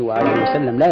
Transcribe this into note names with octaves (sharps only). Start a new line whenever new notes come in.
G3
C#3
G3
D#3
C4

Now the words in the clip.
وعلى آله وسلم لا